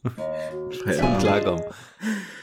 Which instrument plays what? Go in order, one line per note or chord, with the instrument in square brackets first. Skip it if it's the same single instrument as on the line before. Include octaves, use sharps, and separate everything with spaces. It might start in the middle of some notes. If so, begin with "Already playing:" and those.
[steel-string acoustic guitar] D#2 [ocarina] D#5
[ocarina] F#4
[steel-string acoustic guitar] D4 F4 [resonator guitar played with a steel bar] E5 G#5
[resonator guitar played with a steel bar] G#4 A5 [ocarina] D#5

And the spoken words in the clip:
Zum. Klarkommen.